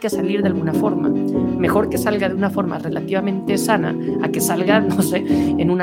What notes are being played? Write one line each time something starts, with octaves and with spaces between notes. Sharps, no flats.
G3 C#4 E4
F#2 E3 G3
D3 F#3 A#3 C#4 E4
D3 G3 B3 D4
E2 B2 F#3 C#4
E2 D3 F#3 C#4 G4
A#2 F#3 B3 F#4 C#5
G2 E3 A#3
D3 A#3 D4
E3 G3 C#4
E3 A#3 E4
C#3 E3 B3 F#4 A#4
C#3 E3 B3 F#4 A#4
C#3 G3 B3 E4 G4
E3 G3 A#3
G2 D3 F#3 A#3 D4
D3 G3 A#3 E4
E2 D3 F#3 A#3 D4